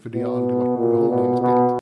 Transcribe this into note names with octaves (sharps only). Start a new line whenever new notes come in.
B2
A#2
B2
B2